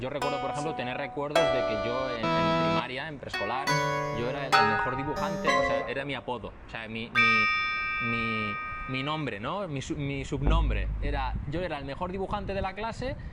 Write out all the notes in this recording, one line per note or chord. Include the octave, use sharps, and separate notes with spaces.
B3
B2 D4 E5
E3 B3 E4
F#4
D3 B4 C#5 C6 C#6
G#4 G5 A#5 D#6 E6 F#6
G3
F2 C#5 C6 B6
D#6 G6 A#6 C#7 D7 E7
G#1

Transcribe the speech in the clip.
Yo recuerdo, por ejemplo, tener recuerdos de que yo en, en primaria, en preescolar, yo era el, el mejor dibujante, o sea, Claro. era mi apodo, o sea, mi, mi, mi, mi nombre, ¿no? Mi, mi subnombre. Era, yo era el mejor dibujante de la clase